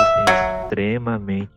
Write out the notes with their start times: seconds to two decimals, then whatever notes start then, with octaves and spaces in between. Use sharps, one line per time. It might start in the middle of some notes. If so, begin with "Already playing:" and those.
Already playing: E5
0.27 F#3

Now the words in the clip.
assim extremamente